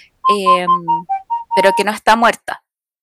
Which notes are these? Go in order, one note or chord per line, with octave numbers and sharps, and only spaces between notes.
C6
C6
C6
A#5
G5
A#5
A#5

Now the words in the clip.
Em, pero que no está muerta.